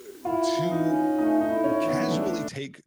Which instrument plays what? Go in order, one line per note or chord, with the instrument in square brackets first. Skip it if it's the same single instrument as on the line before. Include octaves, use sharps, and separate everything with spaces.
[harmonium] E4 [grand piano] F4
[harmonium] E3
[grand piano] D#4
[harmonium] C#4
[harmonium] A3 [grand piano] D#4
[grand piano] D#4
[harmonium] E4
[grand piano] C#4
[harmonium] E3
[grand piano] B3
[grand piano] A3 [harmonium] D4